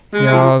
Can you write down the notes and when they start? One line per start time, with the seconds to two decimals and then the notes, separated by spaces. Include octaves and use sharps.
0.13 G#3
0.26 G#3
0.33 F3